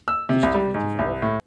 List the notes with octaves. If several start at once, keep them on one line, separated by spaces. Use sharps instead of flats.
E6
C3
C2
G3
G#2
C2
A2